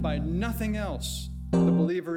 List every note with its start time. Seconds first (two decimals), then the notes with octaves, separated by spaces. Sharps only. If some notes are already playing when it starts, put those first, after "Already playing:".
Already playing: C2 C3 F3 A#3
1.53 F3 C4 G4 A#4 D5